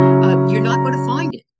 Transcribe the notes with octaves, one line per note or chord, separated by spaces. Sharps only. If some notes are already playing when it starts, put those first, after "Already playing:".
Already playing: C#3 F#3 C#4 E4 A#5
A#5